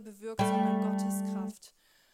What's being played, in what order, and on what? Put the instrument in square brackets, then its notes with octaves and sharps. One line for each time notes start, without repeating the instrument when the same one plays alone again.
[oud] G3 A3